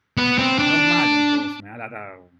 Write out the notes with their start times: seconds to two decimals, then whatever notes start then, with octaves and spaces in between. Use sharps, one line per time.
0.18 B3
0.38 C4
0.59 D4